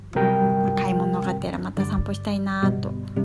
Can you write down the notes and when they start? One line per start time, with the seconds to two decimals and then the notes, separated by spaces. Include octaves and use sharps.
0.15 C3 F#3 G3 A#4 G5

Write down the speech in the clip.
買い物がてらまた散歩したいなと